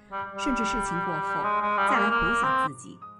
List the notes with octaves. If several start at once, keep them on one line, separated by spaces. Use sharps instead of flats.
G3
G3
G#3
G#3
G3
G#3
A#3
A#3
C4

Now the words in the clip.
甚至事情过后再来回想自己，